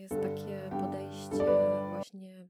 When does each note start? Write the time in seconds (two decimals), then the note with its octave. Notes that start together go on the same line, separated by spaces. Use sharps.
0.11 G2 D3 G3 A4
0.71 G2 D3 G3 G4
1.31 G2 D3 G3 A4
1.40 D5
1.47 B4